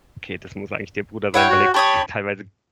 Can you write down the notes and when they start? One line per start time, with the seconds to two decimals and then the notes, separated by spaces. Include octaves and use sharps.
1.34 E4 C#5 F#5 G5
1.50 F#4
1.74 G4 C#5 G5 A5 B5 D#6